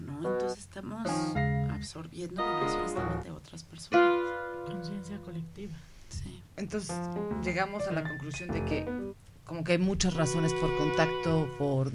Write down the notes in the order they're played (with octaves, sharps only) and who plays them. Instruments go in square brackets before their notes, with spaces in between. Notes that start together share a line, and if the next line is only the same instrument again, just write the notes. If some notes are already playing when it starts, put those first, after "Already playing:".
[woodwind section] B2
[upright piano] D#3 F3 [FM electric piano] C#5 G#5
[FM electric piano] D#2 G#3 [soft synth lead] C#3 [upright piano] F5 A#6 C7
[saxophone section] B3 A#4 D#5 [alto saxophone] F4
[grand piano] G#3 D4
[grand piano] D1 F#4 [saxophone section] D#3 F#3
[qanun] F4 B4 D5
[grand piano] F3
G#3
D2
C7
D5
D#3
A6
D#7
F1
D#4
B3
G3
[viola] F#4 B4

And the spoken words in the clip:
¿no? Entonces estamos absorbiendo vibraciones también de otras personas. Conciencia colectiva. Sí. Entonces llegamos a la conclusión de que como que hay muchas razones por contacto, por